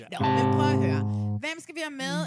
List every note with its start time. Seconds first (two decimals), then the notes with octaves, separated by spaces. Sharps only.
0.20 G#2 C3 A5